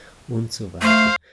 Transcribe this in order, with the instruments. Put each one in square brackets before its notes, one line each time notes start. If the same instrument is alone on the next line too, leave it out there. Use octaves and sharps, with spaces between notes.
[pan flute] A3 [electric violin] C5 F5